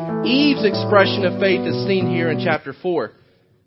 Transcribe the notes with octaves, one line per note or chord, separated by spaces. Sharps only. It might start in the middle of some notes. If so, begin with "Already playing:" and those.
Already playing: E3
A3
E3
A3
G3
A2
F#4
B3
G3
F#4
B3
B2
G3
B2
G3
G3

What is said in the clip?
Eve's expression of faith is seen here in chapter 4.